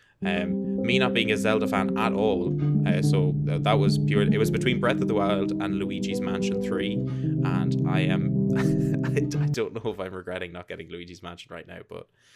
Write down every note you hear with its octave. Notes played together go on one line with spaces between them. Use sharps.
G3
C4
G3
G3
C4
G3
C4
C4
G3
C4
C4
G3
G3
G3
C4
F4
D3
D3
G#3
G#3
D3
D3
D3
D3
D3
D3
G#3
D3
G#3
G#3
F3
D3
G3
D#4
G3
D#4
G3
D#4
D#4
G3
B3
G3
B3
G3
G3
B3
D#4
G3
C3
C3
D#3
C3
G3
C3
D#3
D#3
G3
C3
G3
C3
D#3
C3
C3
C3
D4
D3